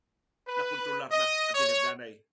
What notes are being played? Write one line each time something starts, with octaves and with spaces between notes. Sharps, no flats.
B4
D#5
C#5